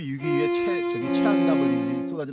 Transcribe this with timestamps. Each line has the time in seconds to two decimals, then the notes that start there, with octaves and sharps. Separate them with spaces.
0.21 F4
1.03 F3 C#4 F4